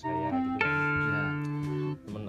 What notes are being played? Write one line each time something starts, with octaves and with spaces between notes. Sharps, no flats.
C3 D#4 A#5
C4
D3 A4 F6
F#4